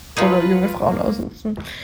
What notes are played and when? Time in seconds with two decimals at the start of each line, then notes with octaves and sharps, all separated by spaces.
0.17 F3 D#4 F4 G#4 B4
0.87 A#3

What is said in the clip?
oder junge Frauen ausnutzen,